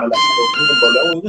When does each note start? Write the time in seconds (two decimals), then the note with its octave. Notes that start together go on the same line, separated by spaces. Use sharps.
0.14 C6
0.56 F6